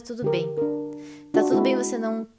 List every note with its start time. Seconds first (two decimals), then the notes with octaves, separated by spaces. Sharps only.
0.22 D3 G4 A#4
0.58 D4 A#4
1.34 D4 F4 F#4 A4
1.52 G#3 C4 E4 F#4 A4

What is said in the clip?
tudo bem. Tá tudo bem você não